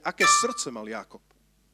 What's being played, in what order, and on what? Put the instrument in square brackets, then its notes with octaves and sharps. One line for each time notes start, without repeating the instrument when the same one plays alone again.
[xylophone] D6 E6 A6 D7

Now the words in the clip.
aké srdce mal Jakob.